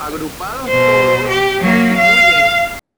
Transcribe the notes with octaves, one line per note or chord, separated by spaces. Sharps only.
B2 C5
G4
F#3 A#3
F5